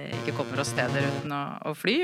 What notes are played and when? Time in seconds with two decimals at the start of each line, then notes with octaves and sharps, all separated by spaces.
0.12 A#2
0.56 A#2
0.67 A#2
0.77 C3
0.88 A#2 C#3
0.99 A#2 C#3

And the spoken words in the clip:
ikke kommer oss steder uten å, å fly.